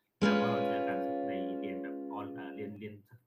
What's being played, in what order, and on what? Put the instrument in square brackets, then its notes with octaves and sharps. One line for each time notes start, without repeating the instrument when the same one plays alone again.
[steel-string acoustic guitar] G#3 C#4 F4 B4